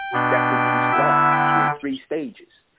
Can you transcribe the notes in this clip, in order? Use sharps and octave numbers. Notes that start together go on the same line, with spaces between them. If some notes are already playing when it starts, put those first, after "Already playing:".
Already playing: G5
B2 B3 D4
D3 B3 E4 E5
G5